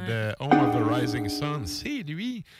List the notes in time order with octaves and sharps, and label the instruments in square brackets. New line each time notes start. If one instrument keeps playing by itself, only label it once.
[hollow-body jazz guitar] D4 D#4 G#4 F#5 G5